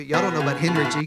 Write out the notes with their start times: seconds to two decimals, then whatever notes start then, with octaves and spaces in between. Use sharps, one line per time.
0.14 B2 B3
0.40 C#3
0.68 B2
0.75 A2
0.85 B2